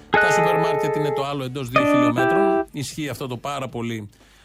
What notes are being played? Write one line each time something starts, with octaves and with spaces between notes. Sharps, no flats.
G#4 A4 D#5 F#6
D4 D5 D#5
E4 G4